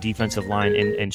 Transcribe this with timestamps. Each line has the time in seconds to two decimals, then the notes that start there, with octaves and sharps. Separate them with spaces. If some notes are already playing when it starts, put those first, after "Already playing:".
Already playing: D#2
0.20 A#3 C5
0.41 A#4
0.52 D#3
0.61 G#4
0.82 A#4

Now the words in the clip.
defensive line and and